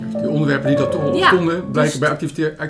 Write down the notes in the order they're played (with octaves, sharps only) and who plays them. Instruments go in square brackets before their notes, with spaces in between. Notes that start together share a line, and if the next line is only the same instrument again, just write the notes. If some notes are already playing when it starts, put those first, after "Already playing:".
Already playing: [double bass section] A1 A2 F3 A3
[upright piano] D5
[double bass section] G1 F2 D3 [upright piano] D5
[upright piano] C#5
C5
C#5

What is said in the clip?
Die onderwerpen die dat toch al opstonden, ja, blijken dus bij